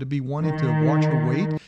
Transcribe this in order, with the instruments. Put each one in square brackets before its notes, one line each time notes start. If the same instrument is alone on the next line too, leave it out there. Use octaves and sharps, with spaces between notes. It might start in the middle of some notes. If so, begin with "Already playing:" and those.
[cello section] D#3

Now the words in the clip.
to be wanting to watch her weight,